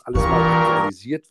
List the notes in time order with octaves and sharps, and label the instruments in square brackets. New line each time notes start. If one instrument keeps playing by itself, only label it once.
[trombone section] G2 A#2 [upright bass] E3 [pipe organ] A#4 [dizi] C#6